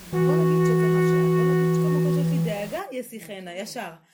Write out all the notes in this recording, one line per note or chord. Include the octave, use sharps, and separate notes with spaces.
E3 F#4